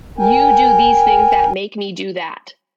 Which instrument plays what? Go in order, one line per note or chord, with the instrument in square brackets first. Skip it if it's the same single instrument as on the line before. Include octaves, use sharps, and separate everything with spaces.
[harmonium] A#4 G5 G#5